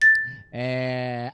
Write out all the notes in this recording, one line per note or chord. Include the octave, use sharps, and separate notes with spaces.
A6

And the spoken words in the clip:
É...